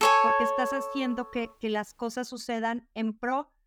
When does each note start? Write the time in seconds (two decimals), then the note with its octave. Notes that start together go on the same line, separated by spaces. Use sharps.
0.01 A4 C#5 G#5